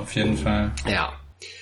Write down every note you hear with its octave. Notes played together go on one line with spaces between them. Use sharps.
C#2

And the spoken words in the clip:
auf jeden Fall. Ja.